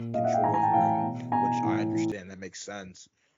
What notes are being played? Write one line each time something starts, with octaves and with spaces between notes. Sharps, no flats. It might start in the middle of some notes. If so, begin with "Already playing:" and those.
Already playing: A#2
A#2 D#5 F5
E5 F#5
F5 G5
A2 E3 G#5 A#5
G#5 A#5
G5 A5
A2 E3 F5 G5
B2
B2 G#5 A#5
A2 E3
E3